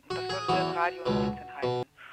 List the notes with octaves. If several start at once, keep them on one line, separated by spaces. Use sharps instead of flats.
F#4
G#4
E2 E3 F#4
C#2 B2
B2